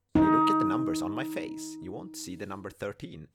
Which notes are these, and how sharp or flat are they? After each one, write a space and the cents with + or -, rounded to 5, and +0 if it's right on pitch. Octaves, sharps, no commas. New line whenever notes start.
D#4 +20